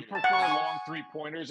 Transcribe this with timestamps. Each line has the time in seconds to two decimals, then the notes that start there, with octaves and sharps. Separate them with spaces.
0.15 A5
0.24 F#5
0.33 C#6
0.42 G#5
0.51 C#6